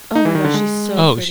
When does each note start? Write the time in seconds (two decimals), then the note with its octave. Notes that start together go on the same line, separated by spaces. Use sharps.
0.15 D#4
0.25 E3
0.35 D#3
0.44 D3
0.54 G#3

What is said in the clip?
Oh my gosh, she's so. Oh, pretty.